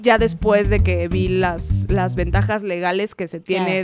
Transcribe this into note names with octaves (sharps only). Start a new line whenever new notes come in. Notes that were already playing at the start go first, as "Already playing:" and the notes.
E3
F#3
G1
F2
G2
B2
D#1
D#2
G2
B2
B1
G#2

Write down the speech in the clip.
Ya después de que vi las, las ventajas legales que se tiene Claro.